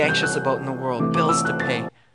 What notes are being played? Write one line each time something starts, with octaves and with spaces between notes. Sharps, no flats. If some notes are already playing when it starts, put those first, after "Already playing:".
Already playing: C3 E3 G3 F#6
G6
F#6
C3 E3 A3 D6
D6
E6
F#6
A6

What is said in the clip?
anxious about in the world bills to pay.